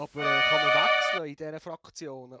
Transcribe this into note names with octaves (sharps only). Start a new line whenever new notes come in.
D5 D#5 F#5